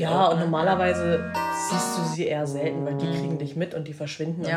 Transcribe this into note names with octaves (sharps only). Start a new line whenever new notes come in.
F2 A3 A#3 D#5
D4 E4 G4 C5 A#5
G#3 A#3 C4 F#4 D5
C#3